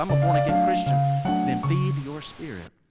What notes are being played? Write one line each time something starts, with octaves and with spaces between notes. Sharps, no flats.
C#3 D5
F5
D5
F#3 A3 D4 F5
C#3 F5
F#3 A3 D4 F#5
C#3 C#6